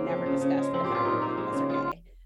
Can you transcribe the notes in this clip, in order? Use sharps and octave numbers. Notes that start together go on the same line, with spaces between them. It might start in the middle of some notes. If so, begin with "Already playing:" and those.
Already playing: C#3 A#3 C4
F3
C#3
C#3
G#3
F3 C4
G4
A#2 F4
A#2 D#4
A#3
G#3
C#3
G#3 F4